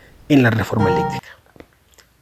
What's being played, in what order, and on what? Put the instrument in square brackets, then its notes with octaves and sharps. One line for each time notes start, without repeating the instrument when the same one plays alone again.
[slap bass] C3 E3 F#3 [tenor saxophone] A#4 [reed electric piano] G5 A#5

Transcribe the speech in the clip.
en la reforma eléctrica.